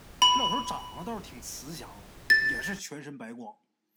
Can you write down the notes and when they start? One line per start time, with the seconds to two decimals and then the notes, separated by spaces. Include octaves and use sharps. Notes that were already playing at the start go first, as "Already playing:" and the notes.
0.22 B5
2.30 A6